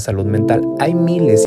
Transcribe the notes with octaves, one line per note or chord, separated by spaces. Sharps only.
C3 A3 E4
C3 G3 C4 E4
E3 A3 E4 A4 C5